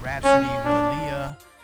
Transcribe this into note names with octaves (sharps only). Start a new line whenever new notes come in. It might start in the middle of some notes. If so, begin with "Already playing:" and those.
C#4
D4